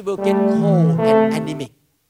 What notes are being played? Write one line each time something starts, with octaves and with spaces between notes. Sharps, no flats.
G3 A3
E3
C3 A3